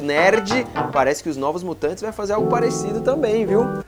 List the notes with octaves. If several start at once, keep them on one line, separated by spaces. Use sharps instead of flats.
E3 G#3 A3 D4 E4 A#4
A4 A#4 F#5
A#2 D#3 G3 G#4 G#5
B2 D3 D#3 D4
A#3 C5
D#3 F3 A3 C4 F#4 A4
D#3 G3 G4 B4